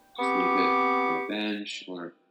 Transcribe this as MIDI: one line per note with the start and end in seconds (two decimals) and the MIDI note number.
0.19 1.28 59
0.19 1.28 60
0.19 1.28 67
0.19 1.28 85
0.19 1.28 86